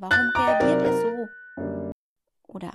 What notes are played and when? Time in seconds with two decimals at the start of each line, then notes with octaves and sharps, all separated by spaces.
0.11 F#6 A6
0.35 A#5 D6
0.47 D#5 G5
0.60 C3 F#3 C4 D#4 A#4 D5
0.84 A#4
1.57 F#2 D3 G3 A#3